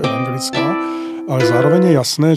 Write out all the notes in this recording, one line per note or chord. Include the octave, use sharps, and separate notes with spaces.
C4 D#5 D6
E4 D5 E5 A5
E4 F4 B4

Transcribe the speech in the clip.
evangelická, ale zároveň je jasné,